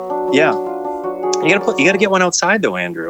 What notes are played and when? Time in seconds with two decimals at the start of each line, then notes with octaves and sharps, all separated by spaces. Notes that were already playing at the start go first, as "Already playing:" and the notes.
Already playing: F#3 B3
0.10 D4
0.28 F#3
0.47 D4
0.66 F4
0.84 D4
1.03 F#3 F#4
1.23 F#3 G#4
1.42 F#3 A#4
1.61 F#3 D5
1.81 F3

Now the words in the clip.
Yeah, you gotta put you gotta get one outside though, Andrew.